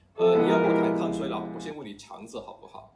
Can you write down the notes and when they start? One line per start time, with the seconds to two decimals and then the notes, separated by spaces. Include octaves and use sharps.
0.19 F3 A4
0.34 G#3 B3 E4 G4
0.49 F3 A#4
0.64 G#3 B3 E4 G4